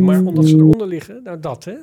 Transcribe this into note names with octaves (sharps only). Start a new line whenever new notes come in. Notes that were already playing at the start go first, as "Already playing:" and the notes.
Already playing: F#3
D#3